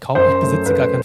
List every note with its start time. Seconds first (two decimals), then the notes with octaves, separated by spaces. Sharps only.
0.15 F#2 C5
0.42 F#3 A3
0.66 F#2 B4